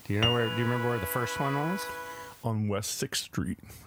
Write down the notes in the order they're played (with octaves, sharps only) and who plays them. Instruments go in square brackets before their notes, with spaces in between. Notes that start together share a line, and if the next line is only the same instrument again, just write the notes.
[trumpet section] C#4 E4 B4 [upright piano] F7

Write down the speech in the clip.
Do you know where? Do you remember where the first one was? On West Sixth Street,